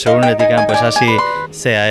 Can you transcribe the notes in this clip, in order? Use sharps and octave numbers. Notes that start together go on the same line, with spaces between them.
D#4 F5
G5
D#4 G#5
G#5
G5
D5 G#5
G#5
B4
C6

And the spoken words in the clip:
segurunetikan, pues, hasi zea